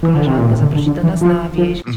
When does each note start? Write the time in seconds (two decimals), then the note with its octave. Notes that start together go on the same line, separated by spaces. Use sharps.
0.03 E3
0.14 D3
0.27 C3
0.38 A#2
0.50 A2
0.62 D3
0.74 D3
0.86 D3
1.03 E3
1.21 F3
1.58 F3